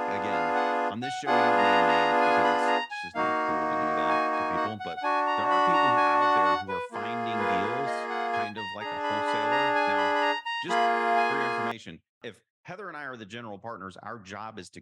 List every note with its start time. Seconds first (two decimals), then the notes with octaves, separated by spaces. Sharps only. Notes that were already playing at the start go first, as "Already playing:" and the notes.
Already playing: B3 D4 F4 G#4
0.32 F5
0.55 F#5
1.03 F#5
1.26 B3 D4 F4 G#4 F#5
1.58 A#5
1.89 A#5
2.20 G#5
2.44 B5
2.67 A#5
2.91 G#5
3.15 A#3 D#4 F#4 F5
4.09 G#5
4.32 G#5
4.57 F#5
4.80 F#5
4.97 F#5
5.03 D4 F#4 G#5
5.27 A#5
5.50 B5
5.73 A#5
5.97 G#5
6.21 F#5
6.44 F#5
6.68 B4
6.92 A#3 F4 G#4
7.39 B4
7.62 B4
7.87 D#5
8.10 F#5
8.33 G#5
8.57 A#5
8.80 D4 G#4 A#5
9.04 B5
9.27 B5
9.51 A#5
9.75 G#5
9.98 B5
10.15 B5
10.22 A#5
10.46 A#5
10.69 A#3 F4 G#4 B5
11.16 G#5
11.40 G#5